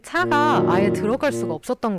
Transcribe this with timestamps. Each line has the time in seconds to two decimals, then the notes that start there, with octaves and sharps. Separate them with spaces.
0.18 A#2
0.53 F#2 D#3 F#3
1.26 A#2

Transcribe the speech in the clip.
차가 아예 들어갈 수가 없었던